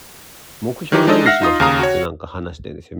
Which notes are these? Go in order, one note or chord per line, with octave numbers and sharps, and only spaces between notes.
D#3 E3 D#4 G4
G#3 D4 D#4 A4 D#5
E5 F#5 F6 A#6 C7
D#4 F4 D#6
D#2 C#3 F5 A#5 D#6
F#4 C#5